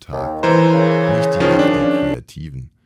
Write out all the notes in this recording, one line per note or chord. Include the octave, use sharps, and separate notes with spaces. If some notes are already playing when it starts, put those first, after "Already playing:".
D#2
E3 A#4 C5
C#3
D#3 F3 C#4
D4